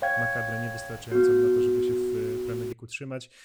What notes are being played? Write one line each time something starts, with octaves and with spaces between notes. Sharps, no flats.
C#5 F5 G5 G#6
B3 F#4